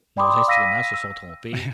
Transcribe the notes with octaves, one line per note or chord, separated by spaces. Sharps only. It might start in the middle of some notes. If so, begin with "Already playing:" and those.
D5 G5 B5 C6 D6 D#6
F5 E6 A#6 B6 D#7
E6